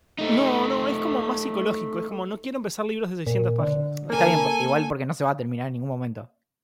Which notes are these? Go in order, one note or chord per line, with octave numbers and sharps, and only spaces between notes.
A3 D#4
A#2
D3
A#3 A4 G#5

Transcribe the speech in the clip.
No, no, es como más psicológico, es como no quiero empezar libros de 600 páginas. Está bien, 500. igual porque no se va a terminar en ningún momento.